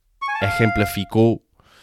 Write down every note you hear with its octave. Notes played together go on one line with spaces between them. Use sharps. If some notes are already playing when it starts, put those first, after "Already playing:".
C#6
G#5
A5
F5